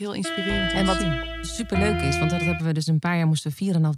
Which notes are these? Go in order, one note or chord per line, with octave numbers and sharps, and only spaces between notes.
E4
A1
E2 F4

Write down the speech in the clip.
ik heel inspirerend om En te wat zien. superleuk is, want dat hebben we dus een paar jaar moesten we